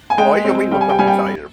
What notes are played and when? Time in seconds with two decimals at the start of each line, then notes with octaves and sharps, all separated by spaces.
0.10 G#5
0.18 G#3 G5
0.44 C4
0.71 G3 G5
0.81 G#5
0.89 G5
0.99 G3 G#5
1.07 G5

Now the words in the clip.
o ellos mismos son insiders.